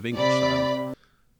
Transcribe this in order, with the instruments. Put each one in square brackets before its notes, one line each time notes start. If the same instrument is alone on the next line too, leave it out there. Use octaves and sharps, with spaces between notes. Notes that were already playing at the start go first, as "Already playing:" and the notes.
[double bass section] C3 [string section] D5 B5